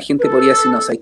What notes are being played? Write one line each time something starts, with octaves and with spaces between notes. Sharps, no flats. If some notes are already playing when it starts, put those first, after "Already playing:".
B4
A4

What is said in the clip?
gente podría decir, no, ¿sabes